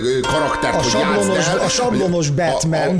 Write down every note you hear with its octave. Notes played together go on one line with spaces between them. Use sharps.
D4 A#4 C5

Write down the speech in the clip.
karaktert, a hogy sablonos, el, A sablonos Batman.